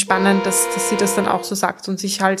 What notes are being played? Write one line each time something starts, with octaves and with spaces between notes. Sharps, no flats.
F4 A#4 B4